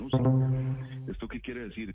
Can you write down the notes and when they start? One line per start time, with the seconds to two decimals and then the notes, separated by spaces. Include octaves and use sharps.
0.13 C3
0.19 B2
0.25 C3